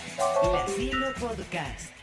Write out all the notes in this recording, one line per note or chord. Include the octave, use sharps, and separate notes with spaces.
C#5 E5 F#5 G5 C6 D6
C5 C#5 E5 A5 C#6
C5 F#5 D6
G4
E6 F#6 A#6 B6 F7